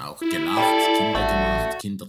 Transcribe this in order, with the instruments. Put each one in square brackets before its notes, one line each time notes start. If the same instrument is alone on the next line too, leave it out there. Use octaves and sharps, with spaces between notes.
[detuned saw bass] E4
[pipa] G3 [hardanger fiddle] A4 D5
[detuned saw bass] A1 [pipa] A3 [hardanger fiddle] F#4